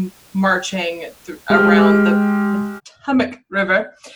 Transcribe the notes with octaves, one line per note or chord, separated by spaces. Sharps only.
G#3 G4 F6